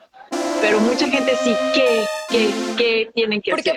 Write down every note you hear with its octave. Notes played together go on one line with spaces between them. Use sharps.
C4 D4 E4 F4
C4 D#5
A5
A3 C4 F4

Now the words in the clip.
pero mucha gente sí, ¿qué? ¿Qué, qué tienen que Porque hacer?